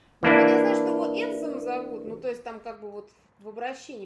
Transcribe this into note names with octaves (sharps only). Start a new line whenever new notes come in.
E3 A#3 D4 E4